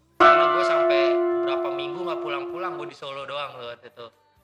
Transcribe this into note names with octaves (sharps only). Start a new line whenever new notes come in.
F4 D5 E5 F#5